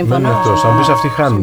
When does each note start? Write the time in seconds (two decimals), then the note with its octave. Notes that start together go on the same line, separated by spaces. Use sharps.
0.24 D#4 C#5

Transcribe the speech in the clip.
Μένουν εκτός. Θα μου πεις αυτοί χάνουν.